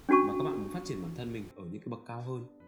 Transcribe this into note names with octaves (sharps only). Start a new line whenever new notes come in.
C#4 D4 F#4 A5 C#6